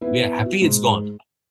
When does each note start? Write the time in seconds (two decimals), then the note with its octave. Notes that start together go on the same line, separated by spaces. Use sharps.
0.01 B3 E4 B4
0.46 F#4
0.62 G#2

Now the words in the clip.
we are happy it's gone.